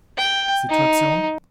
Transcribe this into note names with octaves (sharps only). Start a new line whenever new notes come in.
G5
D#4